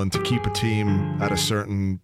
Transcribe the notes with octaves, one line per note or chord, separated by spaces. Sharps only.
G2 E3 G4
G#4
G2 D3 F3
G#4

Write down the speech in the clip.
and to keep a team at a certain